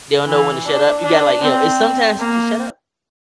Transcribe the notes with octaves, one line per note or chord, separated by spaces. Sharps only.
E3
D4
D4
C4
A#3